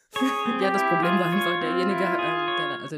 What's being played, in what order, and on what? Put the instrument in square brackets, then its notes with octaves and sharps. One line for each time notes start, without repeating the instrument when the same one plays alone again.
[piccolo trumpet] G#4 [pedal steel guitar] C#5
[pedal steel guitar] C4
[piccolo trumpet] G4
[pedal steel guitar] E4
[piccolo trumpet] F4 [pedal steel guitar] G#4
[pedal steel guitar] C#5
C4
E4
G#4
C#5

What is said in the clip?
ja, das Problem war einfach derjenige, ähm, der da, also